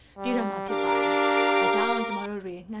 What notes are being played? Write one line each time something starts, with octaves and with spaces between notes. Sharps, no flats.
G3
D4 G4 A#4 F5 D6